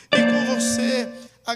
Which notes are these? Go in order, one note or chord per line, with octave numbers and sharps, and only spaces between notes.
A#3 C5 D5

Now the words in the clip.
e com você. A